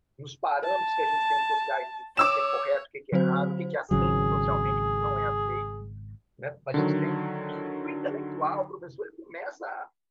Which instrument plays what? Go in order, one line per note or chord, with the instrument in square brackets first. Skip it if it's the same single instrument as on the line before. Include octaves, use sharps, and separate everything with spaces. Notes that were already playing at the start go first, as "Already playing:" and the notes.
[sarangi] A5
[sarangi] C#5 [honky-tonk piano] D6 E6 E7
[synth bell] D3 F#3 C4 F#4 C5
[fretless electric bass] G#1 C#3 F#3 [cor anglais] G#4
[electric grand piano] D3 D#3 F#3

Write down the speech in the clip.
nos parâmetros que a gente tem sociais de o que, que é correto, o que, que é errado, o que, que é aceito socialmente, o que não é aceito. Né? A gente tem e o intelectual, o professor, ele começa a,